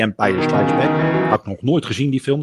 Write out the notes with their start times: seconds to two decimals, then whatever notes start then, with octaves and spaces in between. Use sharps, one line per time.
0.23 B2
0.38 D#3
0.54 C#3
0.69 D#3
0.84 D#3
0.99 E3
1.14 F#3